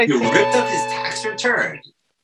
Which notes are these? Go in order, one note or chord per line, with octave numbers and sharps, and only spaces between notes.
B2 A4 C#5 A5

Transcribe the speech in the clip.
Think. You think. ripped up his tax return.